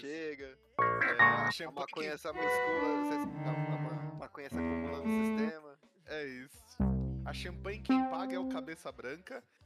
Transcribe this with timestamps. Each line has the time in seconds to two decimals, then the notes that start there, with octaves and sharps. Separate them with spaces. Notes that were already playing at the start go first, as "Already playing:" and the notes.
0.79 A#1 A#3 C#6
1.01 C4 C#4 E4
1.19 A#2 D3 G#3 C#6 A#6
2.35 F#4 B4
2.76 D4
3.29 D3 D#3
4.52 E2
5.03 A3
6.80 C2
7.89 C4